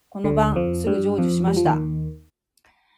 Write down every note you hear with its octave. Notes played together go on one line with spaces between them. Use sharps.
D2 D3
F2 F3
G2 G3
F2 F3
G3
F3
D#2 D#3